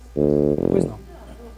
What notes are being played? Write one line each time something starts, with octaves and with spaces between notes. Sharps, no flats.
D2
F1